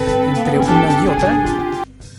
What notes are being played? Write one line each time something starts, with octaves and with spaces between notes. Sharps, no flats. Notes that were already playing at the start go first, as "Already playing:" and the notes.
Already playing: C4 A4 B4
A#3
B3
C4
C#4
D4 G4 A4
D4
G#4
D4
F4 G4